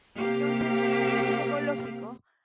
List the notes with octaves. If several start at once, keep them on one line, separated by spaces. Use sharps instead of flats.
C3 A#3 G4 F5